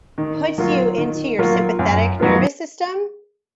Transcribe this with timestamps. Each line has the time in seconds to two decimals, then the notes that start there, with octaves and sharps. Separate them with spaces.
0.18 D#3
0.58 F#3 A#3 F4
0.98 D#3
1.39 F#3 A#3 F4
1.79 F#2
2.20 D#3 F#3 B3 F4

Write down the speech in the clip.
puts you into your sympathetic nervous system